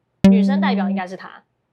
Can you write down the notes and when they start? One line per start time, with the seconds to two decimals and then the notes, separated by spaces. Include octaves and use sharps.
0.24 G3